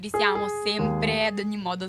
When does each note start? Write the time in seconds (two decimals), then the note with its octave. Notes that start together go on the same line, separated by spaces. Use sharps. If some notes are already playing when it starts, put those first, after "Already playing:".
0.14 G#4
0.35 G#4
0.78 D#2 D#3 G#3